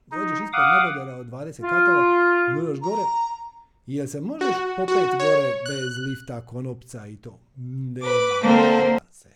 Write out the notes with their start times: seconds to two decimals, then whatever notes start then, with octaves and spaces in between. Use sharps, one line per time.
0.12 D#4
0.53 F5 F#5 D6 D#6
1.62 F4
2.82 A#5
4.41 F#4
4.88 F#4
5.20 C#5
5.66 F#6
8.01 B4 D6
8.42 D3 A#3 C4 A4 C5